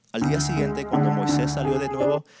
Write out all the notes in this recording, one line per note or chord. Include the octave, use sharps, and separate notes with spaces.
D2
G#3
D3
D2
G#4
D4